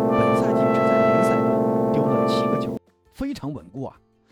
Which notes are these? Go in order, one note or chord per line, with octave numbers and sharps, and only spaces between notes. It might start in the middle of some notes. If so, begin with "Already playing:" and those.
Already playing: C2 A#2 A3 C4
D5
E5
D5